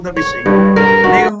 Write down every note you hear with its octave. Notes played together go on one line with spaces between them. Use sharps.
C#5
G2
A#4
F#4